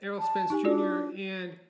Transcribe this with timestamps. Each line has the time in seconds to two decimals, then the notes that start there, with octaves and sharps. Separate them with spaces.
0.19 A5
0.50 D#4 G4 G#5
0.64 D4 F4 F#4 D5